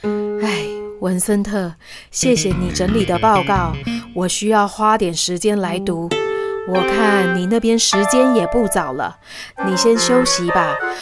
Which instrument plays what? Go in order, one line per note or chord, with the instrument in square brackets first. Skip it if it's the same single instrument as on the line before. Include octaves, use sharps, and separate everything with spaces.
[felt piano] G#3
[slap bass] E3
D#3
F#1
D2
A#1
A#2
A2
C#3
B1
C#3
A#3
[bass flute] G3
[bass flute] G4 [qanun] A4
[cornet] C4 [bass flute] G4 [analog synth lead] G5
[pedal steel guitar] D5 E5 F5 A5 D6
[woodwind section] C#4 B4 C5 D5 G5 A5
F#3 C#4 F#4 C5
F3 F4 G4 A4 A#4 C5
B4 C#5
C5 D5 D#5 A5 A#5 D#6
F4 G#4 A4 F#5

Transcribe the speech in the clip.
唉，文森特，谢谢你整理的报告，我需要花点时间来读。我看你那边时间也不早了，你先休息吧。